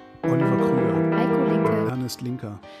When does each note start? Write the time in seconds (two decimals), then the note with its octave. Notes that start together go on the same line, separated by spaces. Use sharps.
0.24 E3
0.41 G3
0.59 A#3
0.77 E3
0.95 E3
1.12 G3
1.29 A#3
1.48 E3
1.64 A2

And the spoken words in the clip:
Oliver Krüger, Heiko Linke, Ernest Linker,